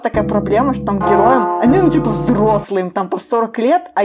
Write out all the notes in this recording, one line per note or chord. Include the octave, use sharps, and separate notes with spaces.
C#2 G2 E3
F3 G#3
G#1 D3 E3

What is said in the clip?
такая проблема, что там героям, они, ну, типа, взрослые, им там по 40 лет, а